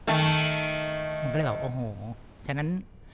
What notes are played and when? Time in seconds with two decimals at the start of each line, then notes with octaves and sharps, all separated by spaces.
0.07 D#3 A3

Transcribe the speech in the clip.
อืมมันก็เลยแบบโอ้โหฉะนั้น